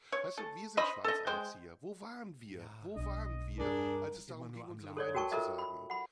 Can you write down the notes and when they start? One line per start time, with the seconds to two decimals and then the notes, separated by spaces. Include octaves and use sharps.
0.12 C#5
0.38 A4
0.77 C5 D#5 B5
1.04 A4 D#5
1.27 G#3 C5 G5
2.96 B1 D4 D#5
3.59 G2 D4 G#4 A#4
4.97 A4 C#5 D5
5.15 F#4 A#4 G5 A5 C#6
5.32 F4 A4 A#4 C5 D#5 E5
5.59 B5
5.90 F#5 B5